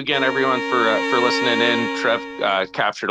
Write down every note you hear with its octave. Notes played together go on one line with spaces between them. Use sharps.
C#4 A#4